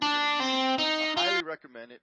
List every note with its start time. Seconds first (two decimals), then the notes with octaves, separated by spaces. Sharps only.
0.02 D4
0.40 C4
0.78 D#4
1.17 F4